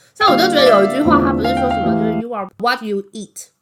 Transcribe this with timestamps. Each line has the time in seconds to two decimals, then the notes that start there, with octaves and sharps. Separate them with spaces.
0.21 G5
0.27 D3 G3 A#3 F4 F5
0.58 D5
0.66 E5
1.05 E2 D3 A3 C4 F4
1.44 F5
1.57 G5
1.71 F5
1.83 E3 A3 E4 G4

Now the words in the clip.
像我就觉得有一句话，他不是说什么，就是 “You are what you eat”。